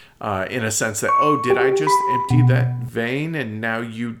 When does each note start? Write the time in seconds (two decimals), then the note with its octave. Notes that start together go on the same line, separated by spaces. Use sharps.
1.09 C#6
1.50 G4
1.87 B5
2.30 B2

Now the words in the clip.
Uh, in a sense that oh did i just empty that vein and now you